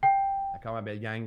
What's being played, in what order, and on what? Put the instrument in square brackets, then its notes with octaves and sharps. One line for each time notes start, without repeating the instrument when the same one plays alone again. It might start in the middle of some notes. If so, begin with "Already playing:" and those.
[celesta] G5